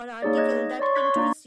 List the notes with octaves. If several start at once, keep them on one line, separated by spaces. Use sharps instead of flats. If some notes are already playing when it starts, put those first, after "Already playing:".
A#3 D#4 G#4 C#5 D5
D#5 F#6 G#6
C#5 D5 C6 C#6
C6 C#6 F#6 G#6 B6
A#3 D4 F4 D5 A#5